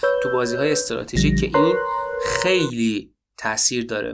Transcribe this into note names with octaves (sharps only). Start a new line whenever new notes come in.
B4 C#5 E6 G6
A#1 D3 F3 G3 A#6
A#4 B4 C#5 A#5 C6 F#6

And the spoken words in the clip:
تو بازی های استراتژی که این خیلی تاثیر داره.